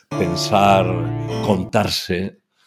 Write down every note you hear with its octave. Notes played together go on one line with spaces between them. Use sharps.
D3 C#4 D4 E4 F4
A#1
F2 G3 A3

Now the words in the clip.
pensar, contarse,